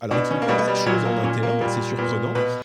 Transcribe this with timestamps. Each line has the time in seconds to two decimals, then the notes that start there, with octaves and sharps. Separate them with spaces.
0.11 B2 D4
0.31 C#4
0.42 A#3
0.48 B2 G3
0.68 G3
0.86 A#2 F#3
1.05 A#3
1.24 A#2 C#4
1.43 A#3
1.61 A#2 G3
1.98 A#2 B3
2.35 B2 B4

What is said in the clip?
Alors, ils font pas de choses en interne, c'est surprenant.